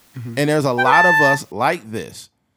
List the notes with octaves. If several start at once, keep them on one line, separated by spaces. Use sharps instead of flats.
G5
B4
A5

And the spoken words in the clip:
And there's a lot of us like this.